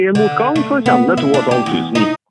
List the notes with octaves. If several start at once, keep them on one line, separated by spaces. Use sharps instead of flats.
D3
A3
B3
E4
D4
G4
E2
D#4